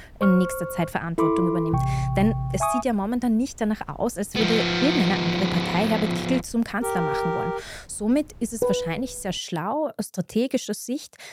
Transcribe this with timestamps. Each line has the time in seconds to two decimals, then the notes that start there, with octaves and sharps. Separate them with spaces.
0.21 C5 C#6 F6
1.18 E4 A4 B5 C6 D6
1.73 A1 C3 G5 C#6
2.60 E5 G#5 C#6 D#6
4.36 F3 B3
6.81 G4 A#4
8.62 B4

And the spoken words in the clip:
in nächster Zeit Verantwortung übernimmt. Denn es sieht ja momentan nicht danach aus, als würde irgendeine andere Partei Herbert Kickl zum Kanzler machen wollen. Somit ist es wahrscheinlich sehr schlau aus strategischer Sicht,